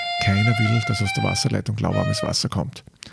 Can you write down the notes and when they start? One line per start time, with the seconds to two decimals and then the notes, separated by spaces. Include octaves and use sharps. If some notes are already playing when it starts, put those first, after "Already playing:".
Already playing: F5
1.05 G5
1.92 D#5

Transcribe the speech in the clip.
keiner will, dass aus der Wasserleitung lauwarmes Wasser kommt.